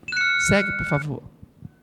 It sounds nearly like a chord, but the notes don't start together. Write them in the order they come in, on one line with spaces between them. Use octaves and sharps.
E7 F#6 C#7 F6